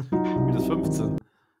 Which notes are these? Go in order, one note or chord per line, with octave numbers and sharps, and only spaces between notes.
F#3 D#4 F4
C2
C3
D#3